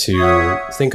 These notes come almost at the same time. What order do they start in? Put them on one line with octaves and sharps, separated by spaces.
C#5 D#6 E5 F#5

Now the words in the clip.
to think